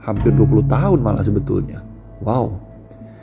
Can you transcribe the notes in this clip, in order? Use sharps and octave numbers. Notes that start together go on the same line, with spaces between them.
G#1 C#3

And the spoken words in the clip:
hampir 20 tahun malah sebetulnya. Wow.